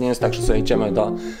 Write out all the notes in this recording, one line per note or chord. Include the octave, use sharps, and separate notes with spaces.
A#2 F#4
F4
C#4 F#4
F3 G4
A3 F4